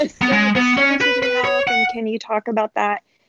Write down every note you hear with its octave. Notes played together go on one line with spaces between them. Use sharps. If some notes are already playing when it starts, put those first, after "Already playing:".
B3
G#3
B3
C#4
B4
B4
C#5
F#5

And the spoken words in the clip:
some of the struggles with your health, and can you talk about that